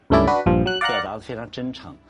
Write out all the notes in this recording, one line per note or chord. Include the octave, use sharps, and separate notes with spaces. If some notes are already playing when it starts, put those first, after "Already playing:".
C#2 G2 A3 C#4 E4 D5
D4 F#4 B4
A#1 G2 F3
F#3 F#6
D5 F5 F#5 A#5 F#6